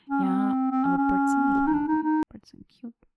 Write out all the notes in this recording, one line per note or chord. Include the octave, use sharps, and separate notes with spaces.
C#4
C4
C4
C#4
C#4
D#4
D4
D#4
D#4